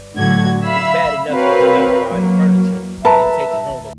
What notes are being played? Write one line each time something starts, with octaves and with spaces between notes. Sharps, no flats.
A2 D3 F#3 F#4 G#6
E5 F5 B5 E6
C4 F#4 A#4 B4 C#5 F5
F#3 A#3
B4 E5 A5 A#5